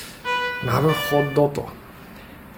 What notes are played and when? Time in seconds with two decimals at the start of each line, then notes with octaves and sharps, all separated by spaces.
0.25 B4
0.89 D5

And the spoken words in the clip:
なるほどと。